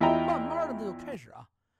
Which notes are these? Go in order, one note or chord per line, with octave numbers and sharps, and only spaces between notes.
E2 E4 F4 D#5 G5 A#5